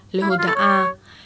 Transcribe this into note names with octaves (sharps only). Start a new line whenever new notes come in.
E4
F5
F4
A4
C#5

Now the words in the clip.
להודעה,